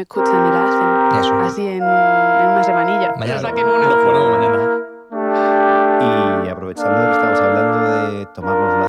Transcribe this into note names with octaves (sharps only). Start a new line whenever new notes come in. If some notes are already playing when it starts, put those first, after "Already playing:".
C4 G4 A#4
E4 A#4 F5
A#3 E4 A#4
A3 D4 G4
A#3 D4 A4 D5 F5
D4 F4 A#4